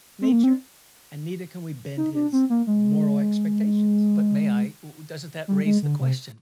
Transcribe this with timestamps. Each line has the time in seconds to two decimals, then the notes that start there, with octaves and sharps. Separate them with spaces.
0.21 C4
0.32 A#3
0.44 C4
1.97 D#4
2.15 D4
2.32 C4
2.50 A#3
2.67 G#3
5.48 G3
5.65 G#3
5.83 D3
6.00 C3